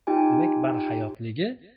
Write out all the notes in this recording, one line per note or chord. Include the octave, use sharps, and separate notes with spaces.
D#4 F4 G4 G5 G#5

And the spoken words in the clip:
Demak barhayotligi